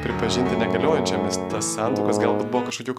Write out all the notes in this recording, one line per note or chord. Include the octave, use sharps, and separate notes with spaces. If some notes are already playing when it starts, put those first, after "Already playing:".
Already playing: D2 D3
F#2 F#3
A3
A4
A3
E3
G#2 B3
G#3
B3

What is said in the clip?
pripažinti negaliojančiamis tas santukas, galbūt buvo kažkokių